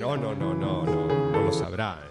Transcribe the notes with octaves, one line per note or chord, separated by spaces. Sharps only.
C#3
E3
D#2
D#2 G#4
C#3 G#4
E3 A4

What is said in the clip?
No, no, no, no, no, no lo sabrá.